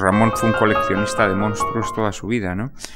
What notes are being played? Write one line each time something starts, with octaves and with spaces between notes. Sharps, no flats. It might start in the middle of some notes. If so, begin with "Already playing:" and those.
C5 C#6
C#6
D#6
C5
F6
C#5
D#6
C5 F6
D#6
A#4 D#6
C#6
C6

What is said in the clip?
Ramón fue un coleccionista de monstruos toda su vida, ¿no?